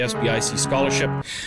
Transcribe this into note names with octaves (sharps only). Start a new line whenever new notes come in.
A3
C#2 G#3
C#2
C#3
C#2
F#3
F#2 G#3